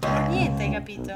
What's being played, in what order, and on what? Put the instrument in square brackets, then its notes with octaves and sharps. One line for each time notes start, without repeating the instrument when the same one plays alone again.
[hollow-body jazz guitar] C#2